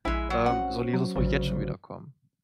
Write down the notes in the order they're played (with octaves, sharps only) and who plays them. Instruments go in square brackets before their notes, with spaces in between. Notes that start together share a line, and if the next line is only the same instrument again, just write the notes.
[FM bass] A#1 [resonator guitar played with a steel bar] G#3 E4 [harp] G#5 B5
[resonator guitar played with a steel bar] F#3
[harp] C4 C#4 F#4 [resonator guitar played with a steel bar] F#5
[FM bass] F#3
[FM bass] A1 [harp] D2 C#3 F#3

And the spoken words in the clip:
Ähm, soll Jesus ruhig jetzt schon wiederkommen?